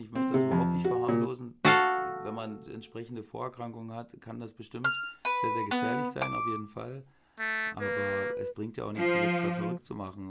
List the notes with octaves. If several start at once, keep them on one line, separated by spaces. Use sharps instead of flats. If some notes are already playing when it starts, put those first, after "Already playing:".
C4
C3
F2
F#4
A#2
F#4 A4 F5
F6
B4
B3
D6
A3
A#3 B4
F3